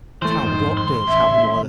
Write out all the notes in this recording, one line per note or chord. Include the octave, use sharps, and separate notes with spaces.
E3 A3 C5
F2 G#2 D#3
C6
A1 E5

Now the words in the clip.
差不多，对差不多的。